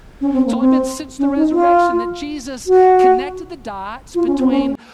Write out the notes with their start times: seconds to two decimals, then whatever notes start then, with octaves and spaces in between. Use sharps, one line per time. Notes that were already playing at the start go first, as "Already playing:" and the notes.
0.21 C#4
0.33 C4
0.46 A#3
0.58 C4
1.19 C#4
1.36 D#4
1.52 F4
2.67 F#4
4.15 F4
4.27 C#4
4.39 C4
4.51 C#4